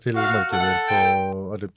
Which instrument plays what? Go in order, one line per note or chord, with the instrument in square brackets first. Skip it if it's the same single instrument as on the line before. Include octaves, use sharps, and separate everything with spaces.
[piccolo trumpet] F#4 [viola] F5
[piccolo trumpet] A4 [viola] F#5
[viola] G5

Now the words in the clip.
til markeder på Eller